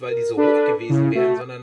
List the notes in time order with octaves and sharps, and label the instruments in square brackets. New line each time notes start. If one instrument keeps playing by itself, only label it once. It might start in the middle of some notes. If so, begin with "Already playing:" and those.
[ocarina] A#4
[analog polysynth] D4 B4 [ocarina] A4
[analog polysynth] C#3 [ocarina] E4
[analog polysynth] A3 [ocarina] F#4